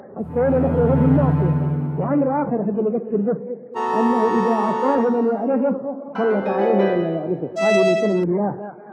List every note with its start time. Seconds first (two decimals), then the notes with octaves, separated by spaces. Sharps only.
0.20 E2 D3
3.75 A3 B3 F#4 A4 A#5
6.15 G5 A5 B5 C6 E6 F#6
6.30 C4 G4 C5
6.45 D5 D#5 G#5 A5
6.58 E4 F#4 C#5 D#5 F#5
6.79 G4 G#4 B4 D5
7.56 E5